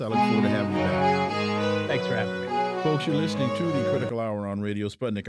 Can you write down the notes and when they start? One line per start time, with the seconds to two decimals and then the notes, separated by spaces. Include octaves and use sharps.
0.11 B2 G#3 G#4
0.41 D#4
0.71 F#2 C#3 F#3 D#4
1.01 G#4
1.30 G#2 D#3 G#3 G#4
1.60 B4
1.90 F#2 F#3 B4
2.48 B2 F#3 G#4
2.78 F#4
3.08 G#2 D#3 G#3 B4
3.37 C#5
3.67 G#2 D#3 F#3 C#5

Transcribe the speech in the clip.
I look forward to having you back. Thanks for having me. Folks, you're listening to the Critical Hour on Radio Sputnik.